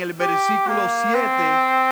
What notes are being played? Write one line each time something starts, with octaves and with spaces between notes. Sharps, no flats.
G4
A#3
C4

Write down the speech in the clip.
el versículo 7,